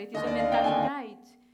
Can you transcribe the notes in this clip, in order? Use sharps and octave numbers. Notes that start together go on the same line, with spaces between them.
D#2 D3 D#5
D5
F5
G5
D#2 D3 G#5